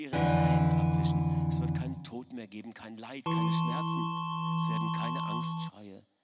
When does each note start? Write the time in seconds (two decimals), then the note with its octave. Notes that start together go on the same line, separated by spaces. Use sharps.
0.13 F2 D3 E3
3.26 E3 A5 C6 C#6